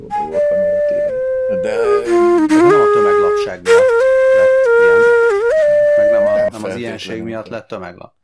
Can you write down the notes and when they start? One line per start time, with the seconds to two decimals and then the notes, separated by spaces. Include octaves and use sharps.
0.11 G#5
0.33 D5
1.09 C5
1.74 A#4
1.85 G#4
2.06 F4
2.38 D#4
2.49 D#4
2.60 F4
2.70 G#4
3.67 A#4
3.79 C5
3.89 A#4
4.01 C5
4.66 A#4
5.31 G4
5.41 A#4
5.51 D#5
5.62 D5
6.27 D#5